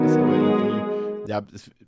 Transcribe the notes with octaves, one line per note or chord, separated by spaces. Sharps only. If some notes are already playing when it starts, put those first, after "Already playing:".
Already playing: D#3 F#3 B3
G#3 G#4